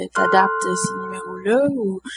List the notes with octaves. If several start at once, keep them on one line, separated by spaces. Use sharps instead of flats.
A4 C6 F6 F#6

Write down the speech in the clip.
tu adaptes ces numéros-là ou